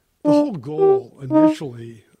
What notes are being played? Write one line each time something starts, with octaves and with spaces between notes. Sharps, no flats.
D4
G4
D#4